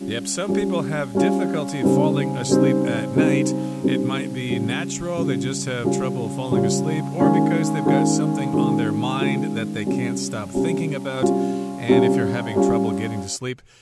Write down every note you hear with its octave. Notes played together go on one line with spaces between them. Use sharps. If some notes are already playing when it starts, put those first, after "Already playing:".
Already playing: G3 C#4 F4
G3 C#4 F4
G3 C#4 F4
C#3 G3 C4 D#4
C#3 G3 C4 D#4
C#3 G3 C4 D#4
C#3 G3 C4 D#4
C#3 G3 C#4 F4
C#3 G3 C#4 F4
C#3 G3 C#4 F4
C#3 G3 C#4 F4
D#3 G#3 C#4 F4
D#3 G#3 C#4 F4
D#3 G#3 C#4 F4
D#3 G#3 C#4 F4
C3 G3 C#4 F4
C3 G3 C#4 F4
C3 G3 C#4 F4
C3 G3 C#4 F4
G3 C#4 F4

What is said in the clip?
Yep, some people have difficulty falling asleep at night. It might be natural, they just have trouble falling asleep, or because they've got something on their mind that they can't stop thinking about. And if you're having trouble getting to sleep,